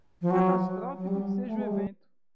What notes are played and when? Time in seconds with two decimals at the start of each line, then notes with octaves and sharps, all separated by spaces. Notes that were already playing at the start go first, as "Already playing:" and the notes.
0.21 F3
0.30 F#3
0.97 F#3
1.07 G3
1.46 A3
1.57 G#3
1.69 G3